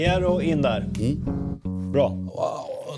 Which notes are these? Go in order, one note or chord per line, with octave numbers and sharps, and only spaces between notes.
F1 D2 E3
E1 F#3 G#3
D1 A1 F#2 C#3
F#2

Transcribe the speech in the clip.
Jero in där. Bra. Wow,